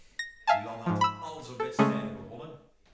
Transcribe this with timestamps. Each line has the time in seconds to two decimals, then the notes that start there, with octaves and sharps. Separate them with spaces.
0.19 A#6
0.47 E5 F5 G#5 A5
0.86 G#2 F3
1.01 B5 E6
1.60 A4
1.79 C#3 G#3 A3 C#4 G#4